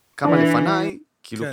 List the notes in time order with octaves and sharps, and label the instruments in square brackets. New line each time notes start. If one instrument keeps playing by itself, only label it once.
[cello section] E3 [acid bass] D4